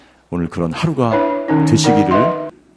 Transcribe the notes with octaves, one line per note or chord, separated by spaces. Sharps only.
D4 E4 B4 C#5 E5
D#3 C#4 D#4
D#4 A#4 D5 F#5
B4 D#5 E5 C6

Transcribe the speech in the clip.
오늘 그런 하루가 되시기를